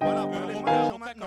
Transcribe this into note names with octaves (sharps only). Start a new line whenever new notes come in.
D3 G3 B3 D#5 G5
D#3 B3 F5 G#5